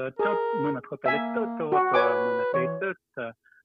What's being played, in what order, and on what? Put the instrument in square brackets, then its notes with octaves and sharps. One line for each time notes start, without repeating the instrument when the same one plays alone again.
[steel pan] G#4 [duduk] A#4
[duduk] A#3 [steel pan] E5 G#5
[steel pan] F#4
[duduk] B4 [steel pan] C#5 G#5 D6
[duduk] E3 [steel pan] C#5